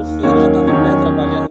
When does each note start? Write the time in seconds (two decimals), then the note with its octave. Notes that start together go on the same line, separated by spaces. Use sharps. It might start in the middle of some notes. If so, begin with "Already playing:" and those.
Already playing: D#2
0.23 D#2 D#3 F#3 A#3 C#4 C#5
0.67 E2 D#3 F#3 C#4 C#5